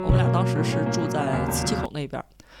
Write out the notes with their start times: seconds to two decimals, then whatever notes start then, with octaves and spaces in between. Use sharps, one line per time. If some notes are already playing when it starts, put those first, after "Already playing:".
Already playing: F#3
0.09 B2 C#4
0.25 A#3
0.40 F#3
0.56 A2
0.71 C#4
0.86 A#3
1.02 F#3
1.18 C#3
1.33 D#2
1.48 E1
1.64 F#3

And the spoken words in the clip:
我们俩当时是住在磁器口那边，